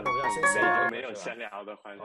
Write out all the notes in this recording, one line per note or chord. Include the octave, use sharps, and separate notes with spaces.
C#6
A#5
C#5
F4